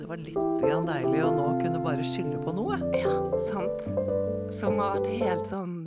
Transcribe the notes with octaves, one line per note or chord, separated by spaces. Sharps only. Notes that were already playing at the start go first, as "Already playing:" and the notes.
Already playing: A3
E3
E4 G4
E3 A4 C5
F4
C3 E4 G4
F4 A4
C3
C3
D3
F2
D5
C5
D3 G4 B4
A4 C5
A3
B4 D5
G2 D5
C5
B4 D5
A3
G2 A4 C5
G4 B4
A3
A4 C5